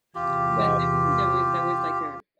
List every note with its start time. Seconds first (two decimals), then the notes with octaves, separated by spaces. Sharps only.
0.15 E2 C3 F4 G4